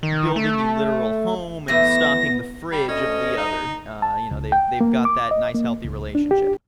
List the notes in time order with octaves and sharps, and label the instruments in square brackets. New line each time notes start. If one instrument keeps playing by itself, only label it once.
[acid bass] D#3
A3
[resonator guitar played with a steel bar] E2 A2 E5 [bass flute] B3 [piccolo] A#6
[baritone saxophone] G3
[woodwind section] D2 D#5 [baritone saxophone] C#4
[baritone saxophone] D#4
[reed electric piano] A5
C#2
G5
A#3
D6
D#5
A#3
C#2
D4
G4